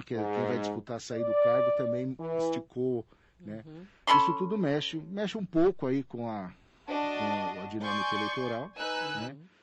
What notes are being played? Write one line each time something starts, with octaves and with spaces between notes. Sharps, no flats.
G#2
D5
E3
C#4 A4 B5 C6
D4 F#4 D#5 A5
D5 G#5 C6 C#6 G6
D#4 B4 G#5 E6 F#6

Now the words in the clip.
que é quem vai disputar sair do cargo, também esticou, né? Uhum. Isso tudo mexe, mexe um pouco aí com a, com a dinâmica eleitoral, uhum. né?